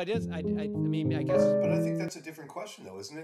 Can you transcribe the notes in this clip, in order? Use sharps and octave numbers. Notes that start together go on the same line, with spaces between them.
F2
G#3
D#3
C3
C#5
G#3 D5
E3